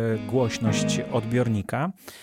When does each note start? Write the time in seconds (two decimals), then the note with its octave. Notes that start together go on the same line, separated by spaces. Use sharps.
0.10 G#3 B3
0.38 A#3 C#4
0.66 G#2 D#3 G#3 A#3 B3 D#4
1.08 F3 G#3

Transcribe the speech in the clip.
głośność odbiornika,